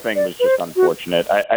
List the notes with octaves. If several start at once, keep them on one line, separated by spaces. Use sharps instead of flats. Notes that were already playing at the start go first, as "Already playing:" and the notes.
D5
B4
C5
F#4